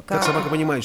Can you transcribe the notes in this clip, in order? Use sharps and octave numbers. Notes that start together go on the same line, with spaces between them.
F4 F#4